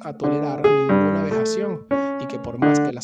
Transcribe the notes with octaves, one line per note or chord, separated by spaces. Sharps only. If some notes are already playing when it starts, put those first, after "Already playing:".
D3
G#4
G2
A3
C#4
D3